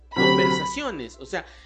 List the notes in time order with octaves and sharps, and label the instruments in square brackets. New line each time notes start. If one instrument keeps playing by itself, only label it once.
[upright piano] D2 C3 F#3 C4 G4 [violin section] B5